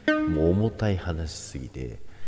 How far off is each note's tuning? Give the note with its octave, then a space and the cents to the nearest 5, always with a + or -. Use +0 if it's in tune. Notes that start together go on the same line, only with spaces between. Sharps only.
D#4 -20